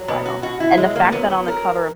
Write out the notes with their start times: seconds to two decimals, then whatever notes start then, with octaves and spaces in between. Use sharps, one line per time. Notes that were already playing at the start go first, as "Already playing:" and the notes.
Already playing: F#3
0.08 B2 B3
0.26 F#4
0.42 B2 F#4
0.60 E4
0.77 F#3 G#3
0.96 A#3
1.12 F#3 B3
1.30 B3
1.48 F#3 A#4